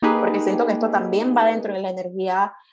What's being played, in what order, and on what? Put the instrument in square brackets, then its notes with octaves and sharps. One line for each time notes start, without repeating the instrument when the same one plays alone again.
[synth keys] A#3 D#4 G4 G#4 B4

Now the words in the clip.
porque siento que esto también va dentro de la energía